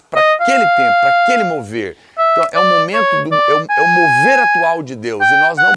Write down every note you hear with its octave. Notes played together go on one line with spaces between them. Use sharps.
D#5
F5
E5
D5
C#5
D5
G#5
G5
F#5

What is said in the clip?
para aquele tempo, para aquele mover. Então é um momento, do, é, um, é um mover atual de Deus e nós não